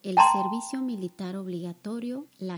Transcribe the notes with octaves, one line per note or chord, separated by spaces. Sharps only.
G5 A5 A#5 C6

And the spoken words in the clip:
El servicio militar obligatorio, la